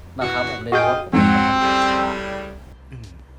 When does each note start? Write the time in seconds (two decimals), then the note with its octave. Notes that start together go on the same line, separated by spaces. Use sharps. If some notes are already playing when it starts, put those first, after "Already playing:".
0.22 B2 E3 F#4
0.72 D2 F4 F#4 G#4 D#5 G5
1.13 F2 G#2 F#3 C4
1.61 A2 C#3 G3